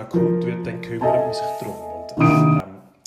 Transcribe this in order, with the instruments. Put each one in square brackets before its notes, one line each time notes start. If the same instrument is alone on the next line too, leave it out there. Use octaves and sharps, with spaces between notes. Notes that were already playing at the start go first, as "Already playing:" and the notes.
[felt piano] F3 A#4
A4 D#5 E5 G#5 A5
A#1 C3 D#3 E4 D#6 D7